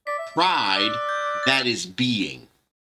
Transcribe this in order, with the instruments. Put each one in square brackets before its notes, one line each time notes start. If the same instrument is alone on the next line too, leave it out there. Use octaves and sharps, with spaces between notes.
[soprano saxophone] D5 [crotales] B6
[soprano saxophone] E5
[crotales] E6
F#6
E6
[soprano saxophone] D5
[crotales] G6
A6